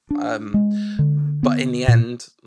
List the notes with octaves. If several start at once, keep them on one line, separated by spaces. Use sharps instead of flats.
D4
G#3
D3
B3
A#2